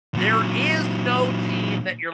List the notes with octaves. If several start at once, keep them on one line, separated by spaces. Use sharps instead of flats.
A#2 F#3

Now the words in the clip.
There is no team that you're